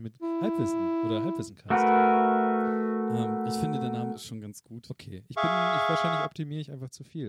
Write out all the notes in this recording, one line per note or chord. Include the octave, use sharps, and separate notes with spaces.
E4
A3 F#4 A#4 B4
G#4 E5 F5 C#6